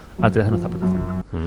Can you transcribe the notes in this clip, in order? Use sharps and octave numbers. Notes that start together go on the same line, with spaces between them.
F#2
F3
F#2